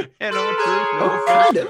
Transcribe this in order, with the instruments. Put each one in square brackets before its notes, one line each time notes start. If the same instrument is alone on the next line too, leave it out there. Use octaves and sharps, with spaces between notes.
[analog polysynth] A4 B4 [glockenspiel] C6 F6 D7
[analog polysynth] G#4 C#5 [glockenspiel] A#5 F#6 G#6
[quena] F5 [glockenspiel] B5 D6